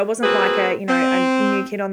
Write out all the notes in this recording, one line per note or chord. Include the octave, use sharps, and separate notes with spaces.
A#3 C4 F#4 G#4 B4
C4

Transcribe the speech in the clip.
I wasn't like a, you know, a new kid on